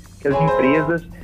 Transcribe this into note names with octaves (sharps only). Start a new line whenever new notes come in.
C4 E4 G#4 B4 C#5
C5
C5